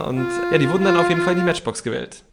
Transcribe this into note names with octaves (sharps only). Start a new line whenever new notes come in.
F4
F4
F4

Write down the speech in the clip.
Und ja, die wurden dann auf jeden Fall in die Matchbox gewählt.